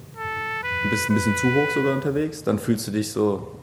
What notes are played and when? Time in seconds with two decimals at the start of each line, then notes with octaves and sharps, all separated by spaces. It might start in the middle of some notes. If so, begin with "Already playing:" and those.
0.17 A4
0.63 B4
1.10 B4